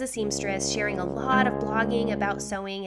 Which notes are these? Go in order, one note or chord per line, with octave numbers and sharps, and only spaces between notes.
C#2
G#3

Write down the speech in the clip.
a seamstress, sharing a lot of blogging about sewing,